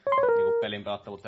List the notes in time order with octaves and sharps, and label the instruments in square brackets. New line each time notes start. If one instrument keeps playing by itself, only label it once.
[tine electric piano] C#5
C6
C#5
B4
A#4